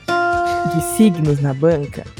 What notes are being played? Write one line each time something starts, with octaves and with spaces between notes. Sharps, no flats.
F4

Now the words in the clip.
de signos na banca